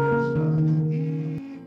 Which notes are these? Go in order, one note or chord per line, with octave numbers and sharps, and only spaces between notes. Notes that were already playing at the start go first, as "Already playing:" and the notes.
Already playing: C#3 A#4
A#3
D#3
D#3